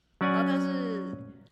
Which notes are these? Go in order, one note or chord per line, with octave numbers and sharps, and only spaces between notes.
F#3 C#4 D5 F#5 G#5